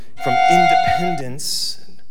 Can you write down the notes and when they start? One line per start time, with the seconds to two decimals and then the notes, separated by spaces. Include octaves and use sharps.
0.21 F5 F#5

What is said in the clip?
from independence